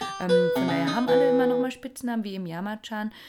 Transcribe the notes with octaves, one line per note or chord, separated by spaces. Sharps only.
G4
B4
C3
C#3
D#4
E3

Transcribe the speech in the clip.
Ähm, von daher haben alle immer nochmal Spitznamen, wie im Yamachan.